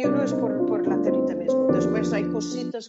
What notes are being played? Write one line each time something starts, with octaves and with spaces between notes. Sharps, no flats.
C2 B2 G3 B3 D4
C4 D#4
D4 F4
D2 D3 G3 B3 D4 F4
C4 D#4
C4
D#2 D3 F3 B3 D4
F3 B3